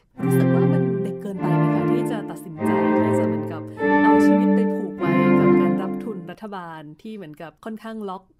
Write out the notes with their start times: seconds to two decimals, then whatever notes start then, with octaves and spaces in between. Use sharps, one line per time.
0.19 C3 F3 C4 G4
1.38 D#3 A3 D4 F4
2.59 A2 A3 D#4 G4 C5
3.79 G3 D4 A4
5.00 D3 G3 C4 F4